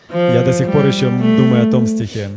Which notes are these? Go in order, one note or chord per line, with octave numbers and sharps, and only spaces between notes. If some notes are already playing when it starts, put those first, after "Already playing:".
F3
G3
A3